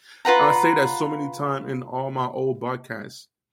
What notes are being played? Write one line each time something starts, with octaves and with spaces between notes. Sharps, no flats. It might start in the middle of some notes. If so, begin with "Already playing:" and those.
F4 B4 F#5 A#5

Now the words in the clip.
I say that so many times in all my old podcasts.